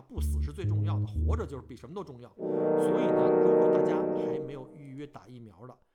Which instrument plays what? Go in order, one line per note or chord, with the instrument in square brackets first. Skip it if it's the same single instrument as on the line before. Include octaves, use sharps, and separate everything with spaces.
[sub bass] D2
G#2
D#2
[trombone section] B2 D#3 F#3 G3 A3 A#3